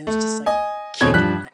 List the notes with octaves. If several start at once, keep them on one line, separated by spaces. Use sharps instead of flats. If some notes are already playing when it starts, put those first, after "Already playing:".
A3
D#5 G#5
E2 B2 D3 C4 C#5 G#6
G2 F3 G3 F#6 B6